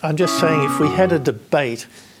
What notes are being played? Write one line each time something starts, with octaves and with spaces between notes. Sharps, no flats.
C#4 E4 D6 D#6
C3 G#3 A#4
B3
F#2 F#4